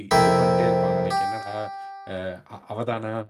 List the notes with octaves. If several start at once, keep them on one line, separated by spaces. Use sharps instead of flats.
F2 C3 A#3 E4 E5 G5
G4